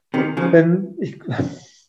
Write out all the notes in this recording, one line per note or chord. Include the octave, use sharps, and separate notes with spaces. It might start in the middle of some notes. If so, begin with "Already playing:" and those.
C3 D#3
C#3 F3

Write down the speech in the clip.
wenn ich,